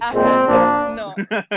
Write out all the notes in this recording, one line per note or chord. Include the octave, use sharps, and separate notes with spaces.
A#2 G#3 C4
A#2 F3 A#3 D4